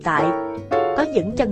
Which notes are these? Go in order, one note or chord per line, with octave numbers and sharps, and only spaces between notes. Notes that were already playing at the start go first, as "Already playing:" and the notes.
E4 A4 A#4 C#5 G5 C#6
F4 F#4 G#4 A4 C#5 F5
D#5